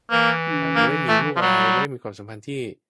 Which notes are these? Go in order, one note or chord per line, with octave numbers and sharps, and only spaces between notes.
E3 A#3
A#3
A3
F3
F#3 G3